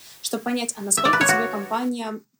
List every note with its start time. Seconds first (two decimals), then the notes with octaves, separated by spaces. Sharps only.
0.97 E5
1.05 D5
1.13 B4
1.21 C#5
1.28 F#4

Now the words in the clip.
чтобы понять, а насколько тебе компания